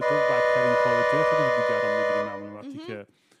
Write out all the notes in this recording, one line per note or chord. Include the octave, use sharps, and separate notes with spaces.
B4 D5 D#5 C6